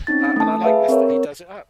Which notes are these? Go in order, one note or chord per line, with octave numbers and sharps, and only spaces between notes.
C4 C#4 D#4 A6
A3 A5
G#4 B4 E5 F5
C4 A#4 C#5